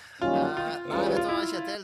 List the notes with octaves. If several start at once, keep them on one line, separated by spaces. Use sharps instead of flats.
F#2 D#3 G3 A#3 C#4 F4
F4
C#2 C#3 E3 G3 F4
F4
E4